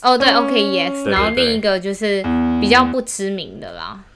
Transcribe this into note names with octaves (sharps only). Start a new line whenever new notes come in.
C#4
C7
E2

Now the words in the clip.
哦，对，OKEX，然后另一个就是。比较不知名的啦，